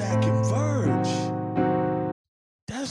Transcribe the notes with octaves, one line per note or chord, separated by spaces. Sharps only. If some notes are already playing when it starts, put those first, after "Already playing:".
Already playing: A2 A3 C4
A2 A3 C4
C3 D#3 F#3 C4 F#4
C3 D#3 F#3 C4 F#4